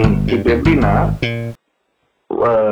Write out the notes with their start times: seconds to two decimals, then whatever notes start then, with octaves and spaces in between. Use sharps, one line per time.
0.04 G1
0.28 G2
0.48 D#2
0.65 G1
0.82 G#1
1.22 A#2